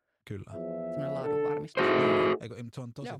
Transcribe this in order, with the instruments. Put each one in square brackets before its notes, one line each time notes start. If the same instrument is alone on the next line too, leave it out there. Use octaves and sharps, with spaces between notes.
[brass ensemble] E2 F3 E5
D3 A4
[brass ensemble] A3 D#4 E4 [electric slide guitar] F#4 G#4 C5